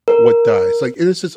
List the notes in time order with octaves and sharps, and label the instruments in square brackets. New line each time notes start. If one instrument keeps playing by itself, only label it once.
[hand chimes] A#4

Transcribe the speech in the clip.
What dies? Like innocence?